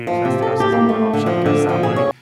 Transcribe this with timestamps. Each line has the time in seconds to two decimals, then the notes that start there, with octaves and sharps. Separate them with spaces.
0.07 F3
0.25 C3
0.42 A4
0.60 G4
0.72 A#3
0.89 A3
1.13 D3
1.26 F3
1.46 D3
1.69 F3
1.83 G#4
1.96 C#5